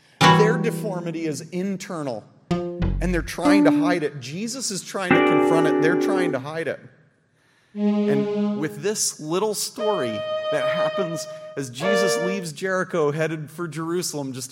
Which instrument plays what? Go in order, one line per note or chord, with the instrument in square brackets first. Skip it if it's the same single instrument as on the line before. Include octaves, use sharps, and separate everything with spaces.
[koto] E3 G3 A#3 E4 F#4 C#5
[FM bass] F3
F#1
D4
[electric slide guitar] C4 D4 F#4 G#4 A#4 D5
[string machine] G#3
[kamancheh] D#5
A#3 D5